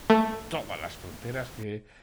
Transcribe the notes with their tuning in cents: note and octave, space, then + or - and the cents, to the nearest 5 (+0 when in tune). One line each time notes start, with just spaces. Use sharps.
A3 +5